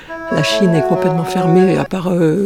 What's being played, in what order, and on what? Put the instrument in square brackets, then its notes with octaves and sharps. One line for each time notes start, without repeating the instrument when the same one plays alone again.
[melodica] E4
C#5
A3
F#4
F#3
F#3
F#4
C#5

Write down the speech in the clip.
La Chine est complètement fermée, à part